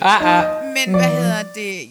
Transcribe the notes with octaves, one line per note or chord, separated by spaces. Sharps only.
D#4
D#5
D5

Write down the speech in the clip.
Ah, ah. Men hvad Mhm. hedder det?